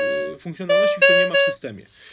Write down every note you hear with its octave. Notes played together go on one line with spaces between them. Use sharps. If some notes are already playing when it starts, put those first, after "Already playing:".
Already playing: C#5
D5
C#5
C#5